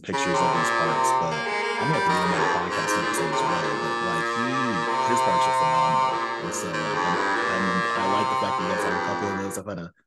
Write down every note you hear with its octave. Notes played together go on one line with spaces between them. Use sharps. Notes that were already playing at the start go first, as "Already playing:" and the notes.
C#3
C3
A#2
C3
A#3
G#3
A#3
G3
G3
D#3
C#3
G2
F2
G#2
G#2
A#2
C#3
C3
G#2
A#2
C3
A#2
G#2
G#2
F2
G2
A#2
C3
G#2
G2
F2
G2